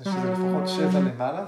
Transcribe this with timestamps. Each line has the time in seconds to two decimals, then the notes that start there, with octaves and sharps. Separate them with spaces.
0.05 G3
0.12 F#3